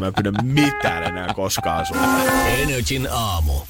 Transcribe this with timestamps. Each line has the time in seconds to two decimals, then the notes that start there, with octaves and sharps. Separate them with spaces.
0.55 G#4
1.61 G5
1.93 F#2 C4 F6
2.25 A#2 A6